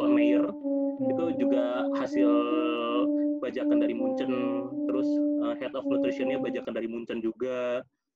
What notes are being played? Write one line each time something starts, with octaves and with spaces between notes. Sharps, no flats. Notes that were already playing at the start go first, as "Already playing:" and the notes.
Already playing: D4
C#4
C4
C#4
C#4
D4
D#4
D4
D4
C4
C#4
D4
C#4
C4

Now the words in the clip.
Kohn Mayer Hmm. itu juga hasil bajakan dari Munchen terus uh, head of nutritionnya bajakan dari Munchen juga